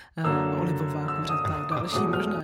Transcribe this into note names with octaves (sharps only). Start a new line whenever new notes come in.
F#2 D3 F#3 A#3 E6
E6
D#6
D#6
D6
E2 B2 F#3 A3 D#6
F6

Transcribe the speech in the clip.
eh, olivová kuřata, další možná